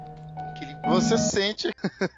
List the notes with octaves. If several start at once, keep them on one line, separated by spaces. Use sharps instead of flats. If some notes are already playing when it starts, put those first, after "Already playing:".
Already playing: D#3 F#5
F#5
G#2 E3 A#3 C#4 F#5
D#5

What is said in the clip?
Aquele. Você sente,